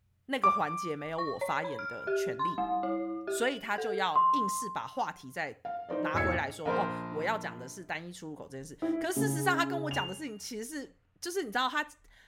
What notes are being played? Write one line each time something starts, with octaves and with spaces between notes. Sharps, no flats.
D6
C#6
C#5
B5
F6
G4
C6
G3
E4
G4
F#7
A4
C6
F5
D#4 C5 D5 D#5
E1 B1 E3 E6 G#6 C#7
A#1 A#4 C5
E4
C#3
F7